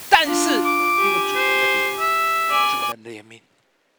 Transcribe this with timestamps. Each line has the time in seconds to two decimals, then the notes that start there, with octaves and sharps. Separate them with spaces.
0.24 D4 F4
0.65 D6
0.98 G4 G#5
1.36 C5
1.99 E5
2.50 D5 G#5